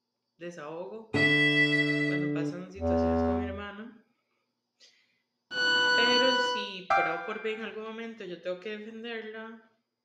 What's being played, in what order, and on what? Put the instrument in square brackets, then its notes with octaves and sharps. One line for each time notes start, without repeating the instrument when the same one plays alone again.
[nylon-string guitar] D3 [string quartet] E5
[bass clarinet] E2
[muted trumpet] B4 [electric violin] F#6
[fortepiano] E5 F5 G5 D6 E6